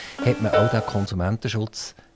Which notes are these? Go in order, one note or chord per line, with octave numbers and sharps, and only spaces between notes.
C#4 D4
G4 A4 B4 D#5 F#5